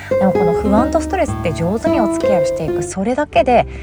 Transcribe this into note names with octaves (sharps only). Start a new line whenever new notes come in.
C5
G#4
C4
D#4
A2
E4
C5
F4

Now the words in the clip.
でもこの不安とストレスって上手にお付き合いをしていくそれだけで